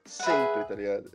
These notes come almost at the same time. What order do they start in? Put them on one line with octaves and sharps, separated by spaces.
F#5 B4 E5 G#4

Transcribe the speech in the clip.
Sempre, tá ligado?